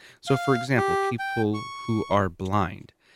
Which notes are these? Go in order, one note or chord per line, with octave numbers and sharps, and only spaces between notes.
F5
G4
G5
C#6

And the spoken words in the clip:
So for example, people who are blind